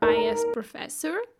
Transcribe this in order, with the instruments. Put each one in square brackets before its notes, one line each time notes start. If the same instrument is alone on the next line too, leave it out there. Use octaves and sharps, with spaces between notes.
[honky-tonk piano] A#4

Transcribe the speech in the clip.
IS professor.